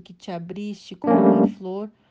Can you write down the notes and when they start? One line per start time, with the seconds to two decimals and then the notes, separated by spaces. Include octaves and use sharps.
1.04 D4
1.07 A#3
1.11 C#4
1.14 A3
1.18 G3